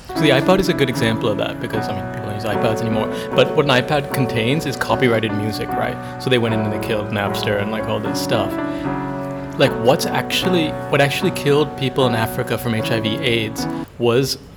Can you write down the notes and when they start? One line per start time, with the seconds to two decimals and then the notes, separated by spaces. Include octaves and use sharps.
0.09 F#4
0.15 C#3 E3 E4
0.41 D4
0.68 E4
0.95 C#3 E3
1.74 B2 F#3
2.52 B2 F#3 A3
2.92 B3
3.02 A3
3.12 B3
3.31 B2 F#3 A3
4.10 B2 F#3 A3
4.50 B3
4.89 B2 F#3 C#4
5.29 D4
5.69 B2 F#3 F#4
6.47 A2 F#3 E4
6.74 G#3
7.26 A2 F#3 G#3
7.79 C#4
8.05 C#3 F#3 D4
8.32 E4
8.51 E4
8.58 D4
8.84 C#3 F#3
9.63 B2 F#3 A3
10.03 B3
10.32 B3
10.42 B2 F#3 C#4
11.21 B2 F#3
12.00 B2 F#3
12.79 C#3 E3 C#4
13.06 C#4
13.58 C#3 E3 B3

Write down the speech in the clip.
so the iPod is a good example of that because I mean people don't use iPads anymore. But what an iPad contains is copyrighted music, right? So they went in and they killed Napster and like all this stuff. Like what's actually what actually killed people in Africa from HIV/AIDS was